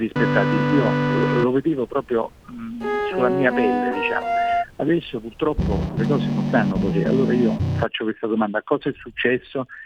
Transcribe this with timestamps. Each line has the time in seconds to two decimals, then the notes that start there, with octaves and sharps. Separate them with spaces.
0.16 D3 B3
2.83 G#4
3.14 F#3
3.52 B3
3.95 A#4
4.25 F5
5.58 A#1 D#2 D#3 F#3
5.97 D3 G3 A#3
6.75 A1 F#3 G#3
6.90 E3
7.06 E3 A3
7.59 F#2 B2 D#3